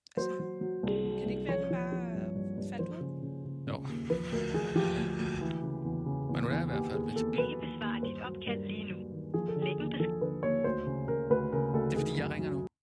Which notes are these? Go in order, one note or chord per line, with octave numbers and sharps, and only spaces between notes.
F#3 C5
F#3
F#3
C2
F#3
C2
F3 C#5
F3
F3
G2
G2
G2
F3 C5
C#3
C#3
C#3
C#3
D#2
F3 B4
D2 A#4
F3 G#4
F3 G4
D2
D2
E3
C#3
E2
C#3
E2
E2
D#2 G4
D#2 G#4
D#2 A4
F#3 B4
D#2
D#2
G2 C5
F#3
G2 A#4
F#3
F#3
D#3
F3 G#4
A4
D3
G#4
D#2
F3 A4
D3 B4
D#2 C#5
D2 C5
C#3
C#3 A#4
D2 B4
C#3 A#4
D2 A4
D#3 G#4
F#2
F#3